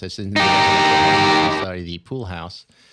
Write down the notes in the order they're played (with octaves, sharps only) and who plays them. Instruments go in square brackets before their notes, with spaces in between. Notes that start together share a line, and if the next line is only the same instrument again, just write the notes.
[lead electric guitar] D#4 G4